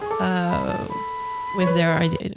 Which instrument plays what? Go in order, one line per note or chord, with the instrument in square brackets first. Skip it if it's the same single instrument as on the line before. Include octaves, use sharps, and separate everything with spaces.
[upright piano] G#4
[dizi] C#6
[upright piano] A4 [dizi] D6
[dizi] B5
A5
B5
[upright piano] C#5
B4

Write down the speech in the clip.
uh, with their idea